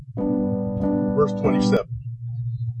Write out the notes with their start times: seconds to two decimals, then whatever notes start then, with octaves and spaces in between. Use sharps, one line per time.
0.17 G3 B3 D4
0.80 G3 B3 D4
1.44 G3 B3 D4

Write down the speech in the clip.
Verse 27.